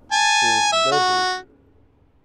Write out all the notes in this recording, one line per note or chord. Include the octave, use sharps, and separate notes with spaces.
G#5 A5
E5
F#4